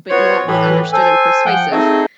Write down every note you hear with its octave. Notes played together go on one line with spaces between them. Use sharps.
B3 F4 F#4 C5 C#5
A2 E3
A4 C5 G#5
F3 F#5 G5
A3 C4 D#4 G#4 C5 D#5